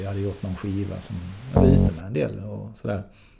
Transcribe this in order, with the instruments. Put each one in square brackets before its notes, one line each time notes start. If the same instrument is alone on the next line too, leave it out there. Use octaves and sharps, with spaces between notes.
[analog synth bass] F#1